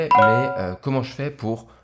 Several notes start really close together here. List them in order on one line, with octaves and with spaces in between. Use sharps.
B5 F#5 C#5 F6